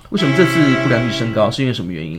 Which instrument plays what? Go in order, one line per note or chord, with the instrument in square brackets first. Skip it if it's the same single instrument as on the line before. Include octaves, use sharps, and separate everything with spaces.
[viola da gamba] C3 C#4 E4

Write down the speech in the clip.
为什么这次不良率升高？是因为什么原因？